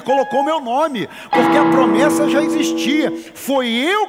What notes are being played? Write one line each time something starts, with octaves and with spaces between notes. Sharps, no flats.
G#5
A#3 E4 B4 G#5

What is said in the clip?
colocou meu nome, porque a promessa já existia. Foi eu